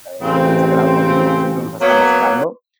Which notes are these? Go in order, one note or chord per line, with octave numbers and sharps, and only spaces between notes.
A1 C#3 C4
F#3 A#3 B3 C#5